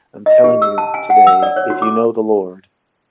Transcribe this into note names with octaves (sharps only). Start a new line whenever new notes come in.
D#5
G4
E6
A5
G#5
F#5
E6
D5
C#5
F#4
D6